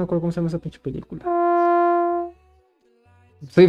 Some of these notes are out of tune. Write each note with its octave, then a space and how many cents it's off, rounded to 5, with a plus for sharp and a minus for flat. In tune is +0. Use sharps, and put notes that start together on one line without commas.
F4 -15